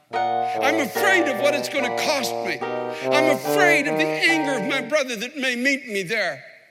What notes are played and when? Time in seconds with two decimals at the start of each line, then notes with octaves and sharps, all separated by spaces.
0.13 A#2 F4 A#4 D#5 F#5
0.54 A2
0.95 A#2 G4 A#4 D5 F#5
1.37 B2
1.78 A#2 D5 F#5 B5
2.20 A#2
2.61 B2 D#4 G4 A#4 D#5
3.04 C3
3.45 D3 B4 D5 G5
3.86 D#3
4.28 D3 A#4 D5 G5 A#5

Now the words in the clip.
I'm afraid of what it's going to cost me. I'm afraid of the anger of my brother that may meet me there.